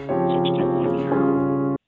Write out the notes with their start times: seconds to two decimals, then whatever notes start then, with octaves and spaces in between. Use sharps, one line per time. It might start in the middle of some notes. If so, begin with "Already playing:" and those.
Already playing: C#3
0.09 F3 C4 G4 C#5
0.35 C#3
0.60 F3 C4 G4 C#5
0.85 C#3
1.11 G3 C#4 F4 G#4
1.36 C#3